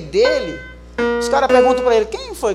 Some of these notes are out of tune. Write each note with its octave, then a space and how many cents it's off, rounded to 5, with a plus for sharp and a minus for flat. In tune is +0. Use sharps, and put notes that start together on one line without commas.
C5 -45
A#3 +30
B3 +25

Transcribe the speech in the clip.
dele, os caras perguntam para ele: quem foi?